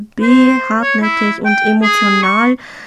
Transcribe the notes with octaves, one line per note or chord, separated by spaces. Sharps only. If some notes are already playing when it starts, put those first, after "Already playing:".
C5
C#5
E4
G5
G#4
C#6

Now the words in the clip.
B hartnäckig und emotional.